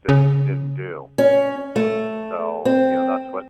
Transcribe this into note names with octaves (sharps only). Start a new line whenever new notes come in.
C#3
C#4
A3
C4